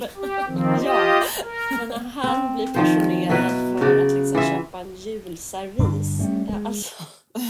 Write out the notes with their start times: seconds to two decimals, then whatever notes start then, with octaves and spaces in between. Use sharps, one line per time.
0.16 G4
0.47 D#3 F3 C4
0.81 F4 G4 D#5
1.43 A#4
2.24 C4
2.75 D#3 F3 C5
3.30 B2 F#3 E4 B4
3.81 C#3 F#4 D5
4.35 E3 F4 E5
5.79 G2 D3 D4
6.19 G3 A3 C#4
6.49 G#3